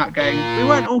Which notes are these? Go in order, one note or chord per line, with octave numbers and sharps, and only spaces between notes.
F4 A#4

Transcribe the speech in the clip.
out, going, "We weren't all